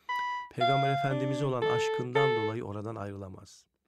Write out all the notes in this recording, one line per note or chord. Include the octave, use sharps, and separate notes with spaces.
B5
F5
D4
A4
A4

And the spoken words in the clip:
Peygamber Efendimiz'e olan aşkından dolayı oradan ayrılamaz.